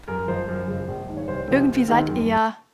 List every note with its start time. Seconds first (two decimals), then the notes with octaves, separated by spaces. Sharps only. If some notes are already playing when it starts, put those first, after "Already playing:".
0.08 F#2 A#4
0.28 F3 G#3 C5
0.48 F#2
0.68 C#3 F3 G#3
0.88 A#1
1.08 G#2 D#3
1.17 C#5
1.28 C2 C5
1.48 C3 F3 G#3 C4
1.68 D#2
1.88 D#3 G#3 C4
2.08 F#2